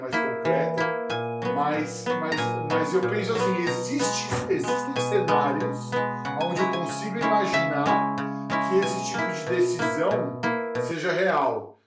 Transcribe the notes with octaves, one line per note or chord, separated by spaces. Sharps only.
A#3 E4
E3
A#3 E4
A#2 G#5
F#3 B3
A#2
F#3 B3
A#5
A#2 G#5
F#3 B3
A#2
F#3 B3
B2 A#5
G#3 B3
B2
G#3 B3
B2 G#5
G#3 B3
B2
G#3 B3
C#3 F#5
G#5
G#3 C#4 E4 A#5
G#5
C#3
G#3 C#4 E4
C#3 E5
G#3 C#4 E4
C#3
G#3 C#4 E4
B2 G#5
A#3 E4
B2
A#3 E4
B2
A#3 E4
B2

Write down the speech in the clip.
mais concreta. Mas, mas, mas eu penso assim, existe, existem cenários onde eu consigo imaginar que esse tipo de decisão seja real.